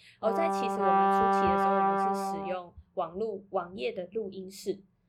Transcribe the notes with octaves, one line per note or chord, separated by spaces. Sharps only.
G3
G3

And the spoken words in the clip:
哦，在其实我们初期的时候，我们是使用网络网页的录音室